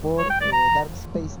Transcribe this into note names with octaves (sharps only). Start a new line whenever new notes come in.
C#5
G5
D5
A#5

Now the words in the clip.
por eh, Dark Space